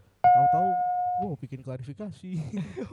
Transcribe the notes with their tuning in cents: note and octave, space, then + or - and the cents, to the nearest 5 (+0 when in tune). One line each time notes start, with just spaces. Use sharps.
F#5 -45